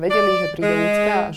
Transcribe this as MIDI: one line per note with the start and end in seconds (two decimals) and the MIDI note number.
0.11 0.50 74
0.63 1.28 56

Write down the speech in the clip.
vedeli, že príde ľudská a